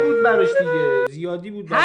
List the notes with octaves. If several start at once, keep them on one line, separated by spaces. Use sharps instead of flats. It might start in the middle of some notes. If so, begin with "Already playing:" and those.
Already playing: A#4
C#5
B4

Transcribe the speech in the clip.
بود براش دیگه. زیادی بود براش.